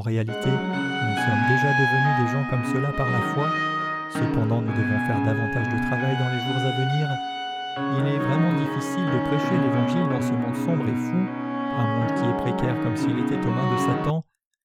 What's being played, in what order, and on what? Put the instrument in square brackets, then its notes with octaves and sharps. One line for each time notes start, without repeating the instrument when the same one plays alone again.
[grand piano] G#3 [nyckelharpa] F#5
[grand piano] F#3
F#3
[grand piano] C#3 [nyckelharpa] F#5
[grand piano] B2 [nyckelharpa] G#5
[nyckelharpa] D#5
[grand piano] B2
C#3
[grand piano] G#3 [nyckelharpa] D#5
[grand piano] F#3
D#3
[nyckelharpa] D#5
[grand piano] D#3
C#3
[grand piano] B2 [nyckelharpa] G#5
[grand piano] C#3 [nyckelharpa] G#5
[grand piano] B2
[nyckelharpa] F#5
[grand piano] C#3
[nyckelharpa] F#5
[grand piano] C#3 [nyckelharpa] C#5
[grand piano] D#3
[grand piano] F#3 [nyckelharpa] D#4
[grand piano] D#3
C#3
[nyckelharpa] C#4
[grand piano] D#3
B2
C#3
B2
B2
B2
[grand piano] C#3 [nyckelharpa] C#4
[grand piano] B2
[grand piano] B2 [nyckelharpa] D#4
[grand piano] C#3
B2
[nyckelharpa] C#4
[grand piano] C#3
D#3
F#3
G#3
F#3
[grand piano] D#3 [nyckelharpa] D#4
[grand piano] C#3
B2
C#3
F#3
[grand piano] F#3 [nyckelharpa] F#4
[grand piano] F#3
C#3
D#3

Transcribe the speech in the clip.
réalité, nous sommes déjà devenus des gens comme cela par la foi, cependant nous devons faire davantage de travail dans les jours à venir. Il est vraiment difficile de prêcher l'Évangile dans ce monde sombre et fou, un monde qui est précaire comme s'il était aux mains de Satan.